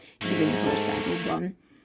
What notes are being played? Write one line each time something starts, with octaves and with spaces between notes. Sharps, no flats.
G#2 A3 A#3
A4